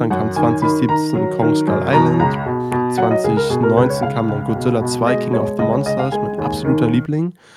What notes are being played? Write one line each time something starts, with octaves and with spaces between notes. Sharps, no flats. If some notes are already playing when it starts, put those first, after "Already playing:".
Already playing: D#3
F#2 F#5
D#3 G#5
D#3 B5
D#3 A#5
F#3
D#3
F#2
B2 A#5
C#2 A#5
B2
B2
F#3 F#5
D#5
C#2 G#4
A#4
B2 G#4
A#4
C#2 B4
C#5
C#2 F5
C#2
B2
B2
G#3 D#5
G#3 C#5
C#2 D#5
C#5
C#2 D#5
F5
G#3 G#5
D#2
D#3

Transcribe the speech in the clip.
Dann kam 2017 Kong Skull Island 2019 kam dann Godzilla 2 King of the Monsters, mein absoluter Liebling,